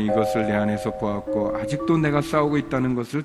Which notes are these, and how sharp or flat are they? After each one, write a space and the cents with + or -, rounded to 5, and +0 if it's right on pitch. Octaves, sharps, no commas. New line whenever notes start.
C5 +15 D#5 +0 F#5 +40
D#4 +0 C5 +45
E4 +0 D6 -30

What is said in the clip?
이것을 내 안에서 보았고 아직도 내가 싸우고 있다는 것을